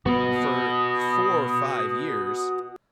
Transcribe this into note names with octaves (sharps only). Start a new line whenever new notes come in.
B3 F#4 B4 D#6